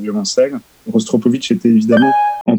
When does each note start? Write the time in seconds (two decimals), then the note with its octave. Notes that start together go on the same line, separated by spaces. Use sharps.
1.92 D5
1.97 G6
2.02 G#5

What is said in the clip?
violoncelle. Rostropovitch était évidemment, en